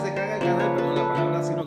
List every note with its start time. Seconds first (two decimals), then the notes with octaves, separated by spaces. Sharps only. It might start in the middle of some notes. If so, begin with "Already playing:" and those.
Already playing: D3 G3 A#3
0.16 A#4 C5
0.41 C#3 F3 A#3 C5 D5
0.59 B4 C#5
0.78 A4 B4
0.96 A4 B4
1.15 D3 F3 A3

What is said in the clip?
se caga el canal, perdón la palabra, sino